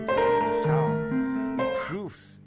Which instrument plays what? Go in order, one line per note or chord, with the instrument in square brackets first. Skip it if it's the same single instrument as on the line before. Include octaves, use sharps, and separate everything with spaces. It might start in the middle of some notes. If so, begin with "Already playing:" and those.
Already playing: [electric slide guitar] A3 G4
[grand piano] C5
[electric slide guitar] D4 [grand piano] A#4
[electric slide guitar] A3 [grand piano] A#4
[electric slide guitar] D#3 [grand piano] A#4
[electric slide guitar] A3
C4
A3
[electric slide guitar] A3 [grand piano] C5